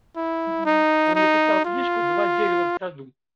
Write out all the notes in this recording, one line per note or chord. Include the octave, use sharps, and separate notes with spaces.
E4
D#4
D#4
F4